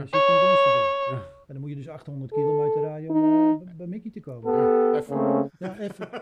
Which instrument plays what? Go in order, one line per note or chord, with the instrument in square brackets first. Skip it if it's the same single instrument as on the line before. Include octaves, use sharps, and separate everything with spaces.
[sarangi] C#5
[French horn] A4
D#4
[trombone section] B3 G4 A4
C#3 A3 A#3 C4 C#4